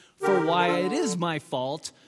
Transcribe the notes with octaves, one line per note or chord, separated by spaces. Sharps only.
D3 G4 A#4
D3
A#4
D3 F4 A4